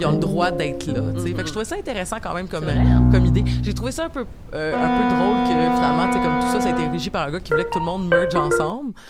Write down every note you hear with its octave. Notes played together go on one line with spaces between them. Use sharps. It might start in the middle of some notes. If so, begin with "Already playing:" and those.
D3 D#3 F#3 G#3
G3
C#4 F4 C5
G#2 C4
F#6
B1
F3 A#3 B3
A#4
A#5
C5
F4
A#4